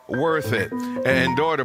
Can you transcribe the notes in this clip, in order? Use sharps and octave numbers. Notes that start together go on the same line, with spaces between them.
G6
C5
A2
A#6
B3
C5
F2
A#5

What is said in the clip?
worth it. And daughter,